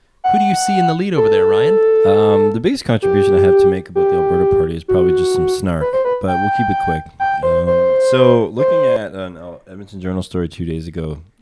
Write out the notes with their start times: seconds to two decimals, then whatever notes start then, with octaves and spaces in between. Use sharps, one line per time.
0.24 F#5
1.17 A4
3.02 G4
3.95 G4
4.88 F#4
5.81 B4
5.93 C5
6.05 B4
6.28 G5
7.20 G5
7.43 C5
7.67 C5
8.59 C5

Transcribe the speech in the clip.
Who do you see in the lead over there, Ryan? Um, the biggest contribution I have to make about the Alberta Party is probably just some snark, but we'll keep it quick. Um, so, looking at an Edmonton Journal story two days ago,